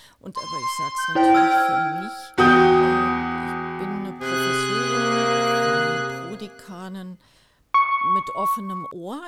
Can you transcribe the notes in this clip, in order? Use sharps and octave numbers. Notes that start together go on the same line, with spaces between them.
C6
G6
E4 C5 G5
E6 F6 G#6
E2 F#4 G5 D#6 G6
C3 G#4 F#6
A#3
C#6